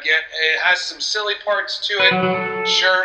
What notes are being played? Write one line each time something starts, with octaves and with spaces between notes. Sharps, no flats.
B4
F#3
F#3
A4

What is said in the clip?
again, it has some silly parts to it. Sure,